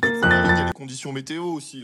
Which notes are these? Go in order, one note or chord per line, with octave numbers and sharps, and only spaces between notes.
A#3 A6
F2 F#6
A6
F2
A6